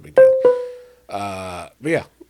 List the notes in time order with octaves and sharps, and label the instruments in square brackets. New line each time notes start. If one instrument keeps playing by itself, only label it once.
[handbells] C5
B4